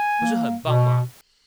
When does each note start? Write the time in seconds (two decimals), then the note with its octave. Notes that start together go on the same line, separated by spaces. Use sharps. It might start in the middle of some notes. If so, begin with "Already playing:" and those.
Already playing: G#5
0.22 A#3
0.66 B2